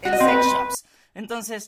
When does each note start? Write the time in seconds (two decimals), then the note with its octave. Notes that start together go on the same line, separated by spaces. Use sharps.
0.05 F#4
0.13 D#5
0.20 C4
0.28 B4